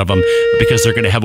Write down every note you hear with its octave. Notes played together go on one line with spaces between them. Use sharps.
A#4